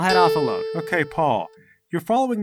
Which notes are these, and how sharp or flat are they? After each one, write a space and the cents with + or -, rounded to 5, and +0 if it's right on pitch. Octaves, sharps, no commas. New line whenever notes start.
A4 +10